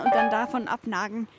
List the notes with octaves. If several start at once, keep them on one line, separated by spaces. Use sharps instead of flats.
G5
D5
G#5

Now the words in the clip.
und dann davon abnagen.